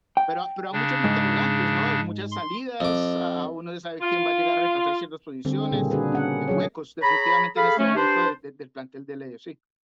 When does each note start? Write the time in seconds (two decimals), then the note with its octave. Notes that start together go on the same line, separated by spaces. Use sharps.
0.17 G5
0.73 C#3 D4
1.04 G#2
2.32 C6
2.80 F2 D6
4.01 F4
5.45 D3 G3 C4
5.72 A#2 C#3 G3 A#3 G#4
5.91 D4 F#4 G#4 B4
6.12 C#4 F#5
6.48 F#3 G#4 C#5
7.01 G#4 C#5 A#5 B5
7.56 G#4 A4 F5 B5
7.78 A3 C#4
7.96 D4 G4 B4 C5